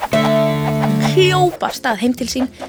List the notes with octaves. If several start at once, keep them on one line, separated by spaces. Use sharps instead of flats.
D3 A3 E5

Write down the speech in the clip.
Hún hljópa stað heim til sín